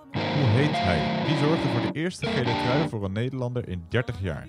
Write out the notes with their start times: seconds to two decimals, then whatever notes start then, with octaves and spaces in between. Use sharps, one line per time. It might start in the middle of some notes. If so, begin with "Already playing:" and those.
0.15 G#2 D#3 F#3 A#3 C5
0.71 D#3 F#3 A3 C5 F5
1.25 F#3 C#4 D4 E4
2.24 F#2 A3 A4 A#4
2.45 F2 D3 A#3 D4 G4 A5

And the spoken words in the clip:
Hoe heet hij? Wie zorgde voor de eerste gele trui voor een Nederlander in 30 jaar?